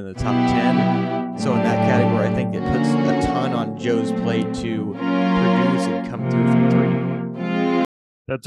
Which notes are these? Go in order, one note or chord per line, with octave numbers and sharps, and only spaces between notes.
B2 F#3 B3 E4 G4
A2 F#3 A3 D4 G4
D3 F3 A#3 C#4 F#4
A#2 F#3 A3 C4
F#3 A#3 C#4 F4 A#4
C3 F3 A#3
F3 G#3 C4 F4